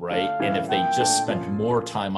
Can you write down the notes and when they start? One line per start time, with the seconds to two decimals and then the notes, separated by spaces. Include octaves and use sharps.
0.10 D3 A3 D4 F5
0.39 A2 E3 G3 C#4 E4
0.70 F3 A#3 E4 G5
0.99 A#2 A3 D4
1.28 A#2 F3 C#4 F4